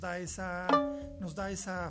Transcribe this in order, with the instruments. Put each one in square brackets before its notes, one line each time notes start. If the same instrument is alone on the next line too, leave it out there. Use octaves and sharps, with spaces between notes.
[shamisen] C#4 D5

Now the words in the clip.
da esa, nos da esa